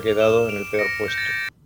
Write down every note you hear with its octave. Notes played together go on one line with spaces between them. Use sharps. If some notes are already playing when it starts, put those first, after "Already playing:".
Already playing: D6 F6
F7
E7 G7
D7 F7
C#7
A#6 D7
G6
A6
G6